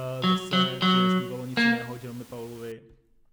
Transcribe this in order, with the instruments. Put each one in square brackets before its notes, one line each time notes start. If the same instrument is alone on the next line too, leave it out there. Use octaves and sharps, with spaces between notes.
[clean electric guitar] F#3
F#3
F#3
A#3